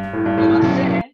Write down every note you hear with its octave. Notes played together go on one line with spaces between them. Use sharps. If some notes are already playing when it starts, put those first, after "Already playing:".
Already playing: G2
A2
G2
A2
A2
G2 B2 F#3 C#4 E4